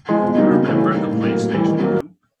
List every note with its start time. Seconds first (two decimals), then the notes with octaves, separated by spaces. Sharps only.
0.09 F3 G#3
0.22 B2
0.36 G3 A#3 D#4 F#4
0.51 C#3
0.66 E3 A3 C#4
0.80 G3
0.93 A#3 D#4
1.09 A2
1.23 F#3 A#3
1.38 A2
1.51 E3 G3
1.65 D#3
1.79 F#3 A#3